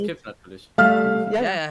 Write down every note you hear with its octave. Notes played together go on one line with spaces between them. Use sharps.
G3 A3 F5 F6